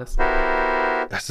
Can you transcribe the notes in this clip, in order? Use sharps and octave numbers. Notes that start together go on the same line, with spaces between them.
B3 E4 F#4 G4 A#4 C5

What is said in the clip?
ist? Das